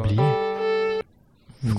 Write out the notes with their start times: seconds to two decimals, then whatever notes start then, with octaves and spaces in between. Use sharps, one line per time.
0.18 G3 A4
0.57 A4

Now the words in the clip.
oubliés. Vous Hmm.